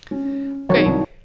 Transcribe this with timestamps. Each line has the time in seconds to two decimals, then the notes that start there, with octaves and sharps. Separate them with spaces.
0.11 C#4
0.69 B1 D#3 F#3 C4 C#5
0.83 C2 D#4